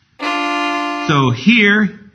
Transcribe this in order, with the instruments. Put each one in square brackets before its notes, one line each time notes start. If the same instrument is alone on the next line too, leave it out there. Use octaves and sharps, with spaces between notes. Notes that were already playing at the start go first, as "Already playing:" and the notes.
[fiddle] D4 F4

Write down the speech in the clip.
So here,